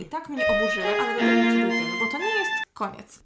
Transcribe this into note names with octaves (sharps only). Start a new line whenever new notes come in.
D#5
G#4
A#3 F4
C6
A5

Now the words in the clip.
I tak mnie oburzyły, ale do tego jeszcze dojdziemy, bo to nie jest koniec.